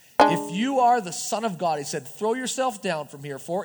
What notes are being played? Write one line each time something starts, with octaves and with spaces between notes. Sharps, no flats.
G#3 D4